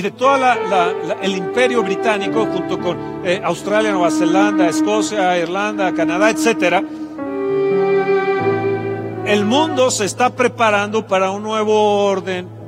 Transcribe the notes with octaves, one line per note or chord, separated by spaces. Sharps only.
A#4
A4
G4
D#4
D#4
G4
F#4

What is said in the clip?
de todo el imperio británico, junto con eh, Australia, Nueva Zelanda, Escocia, Irlanda, Canadá, etcétera. El mundo se está preparando para un nuevo orden